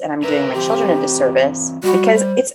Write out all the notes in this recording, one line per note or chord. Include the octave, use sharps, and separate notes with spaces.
D3 A#4 B4 E5
E3 C4 G4
G3 F#4
C5